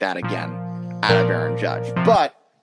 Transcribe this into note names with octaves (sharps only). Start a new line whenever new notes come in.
A#2 F3
A#2 F3 A#4 D5
C3 F3